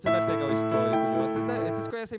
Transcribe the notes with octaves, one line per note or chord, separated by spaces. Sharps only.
A2 E5
A3 E4
A2
A3 E4
A2 G5
A3 E4
A2
A3 E4